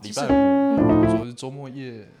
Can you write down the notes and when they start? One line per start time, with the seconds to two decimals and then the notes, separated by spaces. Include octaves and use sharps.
0.29 C#4
0.77 A2 F3 D4
0.89 D#4
1.03 E4